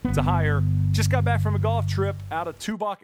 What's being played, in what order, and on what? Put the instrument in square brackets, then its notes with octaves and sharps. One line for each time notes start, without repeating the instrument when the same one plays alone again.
[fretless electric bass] G1 B3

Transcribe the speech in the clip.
to hire. Just got back from a golf trip out of Tubac,